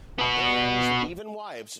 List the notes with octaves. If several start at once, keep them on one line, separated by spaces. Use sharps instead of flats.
B3 F#4